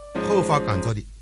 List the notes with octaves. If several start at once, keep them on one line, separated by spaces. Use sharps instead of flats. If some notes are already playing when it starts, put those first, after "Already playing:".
Already playing: D5
G#2 F3 G#3 C#4